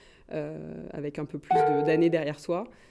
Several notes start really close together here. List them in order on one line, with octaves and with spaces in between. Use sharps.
F#5 A4 A#4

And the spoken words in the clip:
euh, avec un peu plus d'années derrière soi.